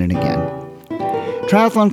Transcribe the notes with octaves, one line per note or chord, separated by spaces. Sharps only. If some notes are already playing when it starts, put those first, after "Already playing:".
E2 C#3 E3 G4
E4
G2 E3 G4
A#4
B4
B4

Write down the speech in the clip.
and again. Triathlon